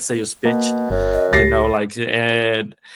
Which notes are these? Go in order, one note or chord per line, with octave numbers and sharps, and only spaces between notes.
B2 A#3
G1 F#2
D#5
C#2 G4 A6 A#6 C7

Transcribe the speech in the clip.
sales pitch? You know, like and